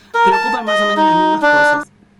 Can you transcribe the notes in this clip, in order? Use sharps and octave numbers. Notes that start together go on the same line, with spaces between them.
A#4
A5
D#5
D#4
D4